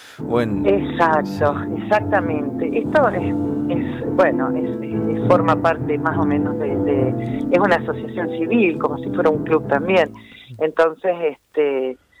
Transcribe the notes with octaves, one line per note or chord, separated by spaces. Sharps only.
F1 E2 D3 A3 D4
D2 D3 A3
E2 C3 F3 A3
G1 G2 D3 G3
G2 F3 A3
A1 A2 G3
A1 G2 D3 A3 E4
B1 B2 A3 C4 F4
F2 E3 A3 D4
F1 E2 B2 G3
G2 E3 A3 D4 F4
F1 F2 D3 A3 D4
F1 E2 B2
E2 D3 F3 A3
F2 C3 F3 B3 E4
B2 A3 E4
A1 A2 E3 A3
B1 B2 G3 B3 D4
F1 E2 B2
F1 F2 D3
A1 G2 D3 G3
A2 F3 B3
A1 G2 F3 B3 D4
B1 B2 A3 E4
E2 C3 F3 A3 D4
F1 E2 B2 A3
E2 B2 A3
B2 B3 E4 G4
B2 A3 E4
F1 E2 C3 E3
B2 G3 D4
C2 C3 E3 A3 C4
A1 A2 G3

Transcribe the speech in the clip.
o en... Exacto, exactamente. Esto es, es bueno, es, forma parte más o menos de, es una asociación civil, como si fuera un club también. Entonces, este,